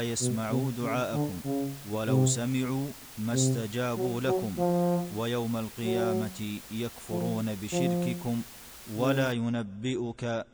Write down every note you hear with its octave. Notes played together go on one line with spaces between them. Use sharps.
B2
C3
C#3
D3
C#3
C3
C3
F#3
F#3
F3
F#3
F3
F3
C#3